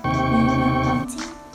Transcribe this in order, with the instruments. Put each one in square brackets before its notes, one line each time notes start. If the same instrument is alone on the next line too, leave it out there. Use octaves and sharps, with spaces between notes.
[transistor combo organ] D#2 C3 G5 C#6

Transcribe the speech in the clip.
人缘黄金